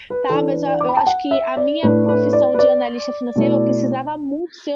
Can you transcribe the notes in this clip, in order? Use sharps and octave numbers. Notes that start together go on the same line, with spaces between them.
B4
E3 D4 A4
B4
D5
D6
B5
A5
F#5
E5
D5
A2 A3 D4 B4
B4
D5
B4
D5
B2 A3 E4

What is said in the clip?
tá? Mas eu, eu acho que a minha profissão de analista financeira eu precisava muito ser